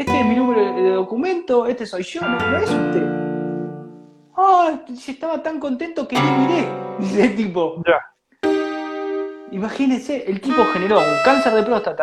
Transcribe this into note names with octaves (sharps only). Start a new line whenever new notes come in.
B3 B4
F3 G3 F5
F#2 B3 A4 F5
D3 F3 A#3 D4
C#3 F#3 G3 B3 C4 F#4
D#4 G4
D#4
E5